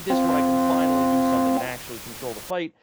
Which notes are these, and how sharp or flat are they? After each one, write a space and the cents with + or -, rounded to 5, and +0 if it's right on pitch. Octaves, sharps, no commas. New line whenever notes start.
C4 +0 F4 -5